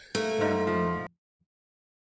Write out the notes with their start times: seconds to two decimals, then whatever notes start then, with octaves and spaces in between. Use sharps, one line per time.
0.15 A3 A#3
0.41 G#2
0.67 F3